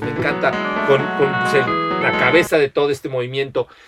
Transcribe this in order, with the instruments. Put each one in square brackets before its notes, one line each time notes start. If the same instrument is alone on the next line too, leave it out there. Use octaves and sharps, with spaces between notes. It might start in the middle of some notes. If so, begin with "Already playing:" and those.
[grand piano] D3
E3
[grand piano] F#3 [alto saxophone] B3
[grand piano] G#3 [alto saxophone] E4
[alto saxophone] D4
[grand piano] A3
[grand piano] F#3 [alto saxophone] F#4
[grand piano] F#3
[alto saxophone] F#4
[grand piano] G#3
[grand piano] E3 [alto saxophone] G#4
[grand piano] F#3
[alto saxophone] A4
[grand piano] G#3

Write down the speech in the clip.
Me encanta con, con pues, la cabeza de todo este movimiento.